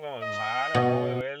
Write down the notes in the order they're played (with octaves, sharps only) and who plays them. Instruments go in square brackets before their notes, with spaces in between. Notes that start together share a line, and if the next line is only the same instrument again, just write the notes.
[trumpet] D#5
[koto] B2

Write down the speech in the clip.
Como, vale, vamos a beber.